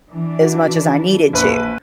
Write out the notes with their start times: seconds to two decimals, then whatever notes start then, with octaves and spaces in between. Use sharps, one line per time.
0.10 E3 D4
0.41 F#4
1.33 A#1 B4